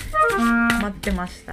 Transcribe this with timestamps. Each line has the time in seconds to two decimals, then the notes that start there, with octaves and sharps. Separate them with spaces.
0.14 D#5
0.22 A#4
0.30 G4
0.38 A#3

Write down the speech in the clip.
待ってました。